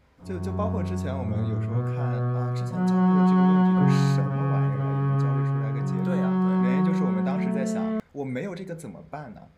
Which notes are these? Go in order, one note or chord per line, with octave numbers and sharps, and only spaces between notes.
F#2
A2
B2
F#3
C#3
C#3
C#3
F#3
A3